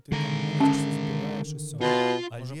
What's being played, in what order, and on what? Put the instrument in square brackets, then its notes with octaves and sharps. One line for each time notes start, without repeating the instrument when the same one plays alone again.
[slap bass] D3 D#3 [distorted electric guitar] G#3 A#4
[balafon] C#4
[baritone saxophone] B2 [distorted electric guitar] F4 C6